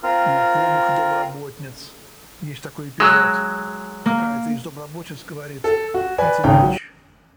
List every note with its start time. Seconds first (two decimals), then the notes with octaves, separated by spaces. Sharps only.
0.03 C4 F4 A#4
3.00 F#3 G#3 E6
4.06 A#3
5.64 A4
5.94 F#4
6.18 B4 D5 G#5
6.43 G#1 C#3 D#4 G5
6.62 F#3